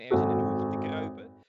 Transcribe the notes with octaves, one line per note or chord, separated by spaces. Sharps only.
G#1 F#2 F#4 A4